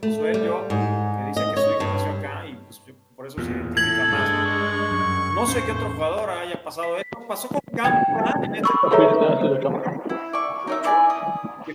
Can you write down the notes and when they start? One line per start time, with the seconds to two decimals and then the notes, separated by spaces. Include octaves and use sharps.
0.03 A3
0.34 G3
0.70 G#2
1.37 D#5
1.56 C#5
1.80 G2
3.38 E2 A#2
3.77 A2 A4 G#6 F#7
4.12 G2 G#3 D4
4.46 C#6
4.91 F#2
5.48 E2 A2 C#4 C5
6.83 B6
7.85 G5 G#6
8.64 B5 C#6 E6
8.91 G#4 A4 B4 C#5 E5 A#5
9.41 C5
10.09 E4
10.33 D5 C#6
10.67 D#4 A#4 E5
10.83 E4 D5 G#5
11.10 D#6